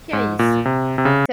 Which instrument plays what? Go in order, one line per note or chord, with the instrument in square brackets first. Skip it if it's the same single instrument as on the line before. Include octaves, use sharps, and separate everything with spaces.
[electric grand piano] G#2
A#2
C3
C3
C#3